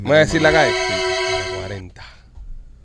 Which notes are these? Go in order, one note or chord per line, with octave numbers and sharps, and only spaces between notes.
F#4 E5 B5 G6 C7 C#7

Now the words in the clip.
¿Me voy a decir la calle? Sí, En la 40.